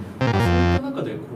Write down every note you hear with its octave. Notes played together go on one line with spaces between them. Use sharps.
C3
A#2
G2
A#2
F2